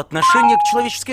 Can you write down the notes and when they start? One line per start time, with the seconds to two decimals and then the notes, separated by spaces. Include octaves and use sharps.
0.22 C6
0.29 F6
0.36 A#5
0.43 G#5